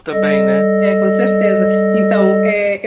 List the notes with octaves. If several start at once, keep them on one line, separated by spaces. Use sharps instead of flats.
G3 A4 D#5